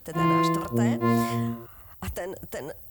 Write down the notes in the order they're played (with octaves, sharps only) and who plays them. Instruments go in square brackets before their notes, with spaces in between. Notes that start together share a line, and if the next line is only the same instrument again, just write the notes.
[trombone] E3 [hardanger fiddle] F4
[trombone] A#2
[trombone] A#2 [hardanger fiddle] F4
[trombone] A#2